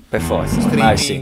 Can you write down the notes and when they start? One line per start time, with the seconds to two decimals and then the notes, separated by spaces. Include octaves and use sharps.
0.18 E2
0.39 G1
0.52 D2 G3 A#3 B3
0.86 E2 G2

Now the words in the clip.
per forza, Streaming sì.